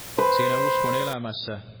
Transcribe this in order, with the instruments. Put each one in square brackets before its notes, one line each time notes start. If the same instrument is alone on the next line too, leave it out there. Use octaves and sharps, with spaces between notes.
[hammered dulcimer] B4 [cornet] C5